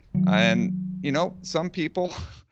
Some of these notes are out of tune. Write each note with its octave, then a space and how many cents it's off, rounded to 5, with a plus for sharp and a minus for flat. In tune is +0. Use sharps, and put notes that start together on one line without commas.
D#3 +35 F#3 +0